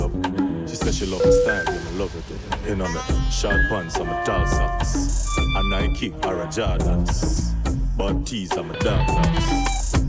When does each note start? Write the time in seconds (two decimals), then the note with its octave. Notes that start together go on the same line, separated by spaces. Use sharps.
0.14 F#2
0.33 G2
0.49 E2
0.66 D#3
1.20 B4
1.49 G6
3.50 G#6
4.04 F4 D5
5.26 D6
6.04 D#3
6.62 F2
8.75 B4
8.88 C2
9.00 A5
9.17 E3
9.34 E4
9.49 G5